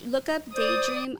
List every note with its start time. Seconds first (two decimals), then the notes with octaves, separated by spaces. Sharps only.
0.55 C5 D5 D#6